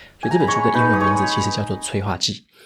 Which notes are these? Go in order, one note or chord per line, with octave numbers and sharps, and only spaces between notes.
G#5
A#5
B5
G#3 C#5 C#6
D#4 B4 B5
D#6
G#3 C#5 C#6